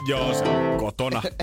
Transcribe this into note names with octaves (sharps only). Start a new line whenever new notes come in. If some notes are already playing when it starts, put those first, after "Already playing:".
Already playing: C6
D3 A3 C4
C3 E3 A3 B5